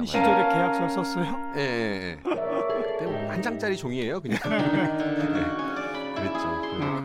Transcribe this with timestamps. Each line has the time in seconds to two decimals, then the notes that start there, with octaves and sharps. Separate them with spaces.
0.13 C#4 A#4 F5 A5 A#5 D#7
2.34 A#4 C#5 D5 E5
2.69 G#4 A4
3.06 G#2 D#4 G4 E5
4.44 D4
4.59 D#3
5.00 D3
5.20 C#3
5.35 F#4
5.59 C#4
5.76 D5
5.94 B5
6.16 E4
6.35 G#4
6.63 C6
6.82 C3